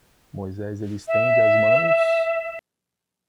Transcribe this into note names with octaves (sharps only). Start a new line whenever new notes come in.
E5